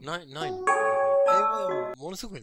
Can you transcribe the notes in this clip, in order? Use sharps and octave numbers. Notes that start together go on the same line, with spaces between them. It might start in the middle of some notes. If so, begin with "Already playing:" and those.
F#4
A4 C#5 G5 G#5
D5 A5 E6
F#4 D#5